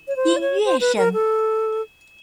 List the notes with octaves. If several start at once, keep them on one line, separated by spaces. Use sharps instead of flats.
C#5
C5
D5
C#5
C5
B4
A#4
A4